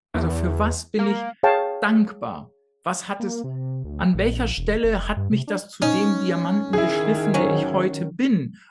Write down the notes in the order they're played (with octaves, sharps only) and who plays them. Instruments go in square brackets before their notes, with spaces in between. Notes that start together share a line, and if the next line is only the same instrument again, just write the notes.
[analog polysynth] E2
A#3
[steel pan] G#4 C#5 F5 G5 A5
[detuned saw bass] A#3
C3
D2
A#1
E1
F1
G2
C3
D4
[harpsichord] C#4 [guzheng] D#4
[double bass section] D#3 [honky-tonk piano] E4 G#4
[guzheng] F#3 C#4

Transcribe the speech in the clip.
Also für was bin ich dankbar? Was hat es, an welcher Stelle hat mich das zu dem Diamanten geschliffen, der ich heute bin?